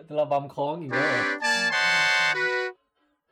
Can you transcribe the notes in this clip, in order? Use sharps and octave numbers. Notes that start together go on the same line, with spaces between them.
C4 D4 G4 B4 C#5 D5
A#3 D5 G#5 A5
C5 C#5 D#5 F#5 A5 C6
F#4 B4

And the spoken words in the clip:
ระบำคล้องอีกแล้วเหรอ ใช่ระบำคล้อง